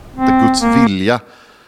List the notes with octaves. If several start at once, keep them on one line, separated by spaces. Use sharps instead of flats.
C4
A#3